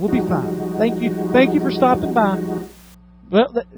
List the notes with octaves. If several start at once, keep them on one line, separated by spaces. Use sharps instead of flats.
F3 G3 G#3 D#4 F#4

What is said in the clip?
We'll be fine. Thank you. Thank you for stopping by. Well,